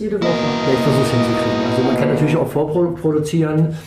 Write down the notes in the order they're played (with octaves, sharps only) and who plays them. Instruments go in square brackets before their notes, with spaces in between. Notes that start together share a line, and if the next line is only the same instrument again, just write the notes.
[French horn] B2 [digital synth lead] A#3 [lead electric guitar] E4 A#4 [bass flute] D#5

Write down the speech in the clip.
jede Woche. Na, ich versuche es hinzukriegen. Also okay. man kann natürlich auch vorproduzieren.